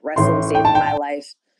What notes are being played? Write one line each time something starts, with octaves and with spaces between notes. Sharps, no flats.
A1 A2 E3 C6
G5
A5
G5